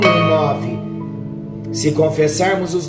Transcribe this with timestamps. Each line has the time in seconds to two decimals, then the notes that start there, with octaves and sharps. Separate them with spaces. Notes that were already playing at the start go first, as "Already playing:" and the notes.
0.02 D#3 G#3 F#4 D#5